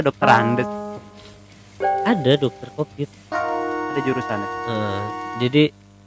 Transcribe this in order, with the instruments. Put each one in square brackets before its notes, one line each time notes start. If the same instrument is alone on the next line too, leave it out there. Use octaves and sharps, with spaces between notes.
[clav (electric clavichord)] G#3
[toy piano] G4 A4 C5 D5 G5
[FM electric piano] D#4 F4 A#4 [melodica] F#5 A#5 C#6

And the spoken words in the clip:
dokter Andes. Ada dokter covid. Ada jurusannya. Eh, jadi